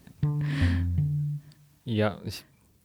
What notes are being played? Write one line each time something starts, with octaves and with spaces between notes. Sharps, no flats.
D3
F2 C4
D3